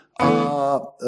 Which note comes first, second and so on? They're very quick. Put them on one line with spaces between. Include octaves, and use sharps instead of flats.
B3 E3 A3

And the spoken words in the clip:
a